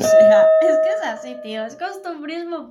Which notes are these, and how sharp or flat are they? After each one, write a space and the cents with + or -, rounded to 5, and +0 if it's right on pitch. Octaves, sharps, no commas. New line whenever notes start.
D#5 +40
D#5 -40